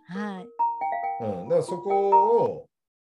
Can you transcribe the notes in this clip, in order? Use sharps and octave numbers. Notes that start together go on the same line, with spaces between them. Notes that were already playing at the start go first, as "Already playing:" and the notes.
Already playing: D#4
A#4
A#4
D#4 A#5
D#4 G5
F5
A#4 G5
A#4
F4
F4
A#4 G5
A#4 A#5